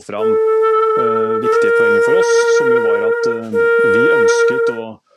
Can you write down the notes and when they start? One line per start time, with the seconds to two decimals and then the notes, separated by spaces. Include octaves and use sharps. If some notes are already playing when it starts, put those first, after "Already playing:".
0.18 A4
1.42 A4
1.52 A#4
3.52 A#4